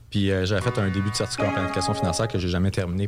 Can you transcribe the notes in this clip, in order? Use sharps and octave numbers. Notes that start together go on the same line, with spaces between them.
B2
C#4 G#4 D#5 D#7